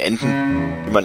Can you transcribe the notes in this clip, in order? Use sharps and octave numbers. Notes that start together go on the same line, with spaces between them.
C#3
E2